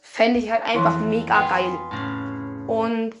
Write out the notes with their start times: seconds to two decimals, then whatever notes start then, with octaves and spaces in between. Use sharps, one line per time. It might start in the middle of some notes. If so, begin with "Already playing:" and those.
0.74 F2 E3 E4
1.34 B3 F4 G#4 G5
1.91 A2 C#3